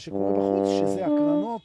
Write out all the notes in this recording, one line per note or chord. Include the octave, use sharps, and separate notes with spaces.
G2
D4